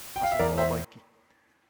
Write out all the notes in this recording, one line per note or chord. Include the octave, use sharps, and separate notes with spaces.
G5
F5
E5
E2 A#4 D5
C5 E5